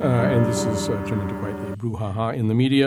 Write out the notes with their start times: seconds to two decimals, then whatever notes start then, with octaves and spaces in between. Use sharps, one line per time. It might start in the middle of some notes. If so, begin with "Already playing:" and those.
Already playing: F#2
0.19 G2
0.57 E2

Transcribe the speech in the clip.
Uh, and this has uh, turned into quite a brouhaha in the media.